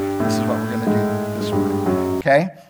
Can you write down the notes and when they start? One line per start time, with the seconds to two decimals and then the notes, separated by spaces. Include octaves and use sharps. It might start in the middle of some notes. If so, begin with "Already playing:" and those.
Already playing: G2 G3
0.20 A2 A3
0.87 G#2 G#3
1.41 G#3
1.52 G2 G3
1.86 F#2 F#3